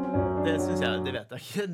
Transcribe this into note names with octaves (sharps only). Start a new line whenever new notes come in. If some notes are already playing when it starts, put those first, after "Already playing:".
Already playing: F#3 C4 C#4
F#2 C#4
D4
F#3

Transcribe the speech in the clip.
Det syns jeg Det vet jeg ikke.